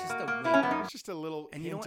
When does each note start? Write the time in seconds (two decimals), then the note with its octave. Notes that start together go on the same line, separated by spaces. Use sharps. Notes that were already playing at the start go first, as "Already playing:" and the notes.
Already playing: F#4
0.10 A#3
0.28 A#3
0.44 A#3 E4
0.54 C#4
0.62 F#2 B3
0.71 D#4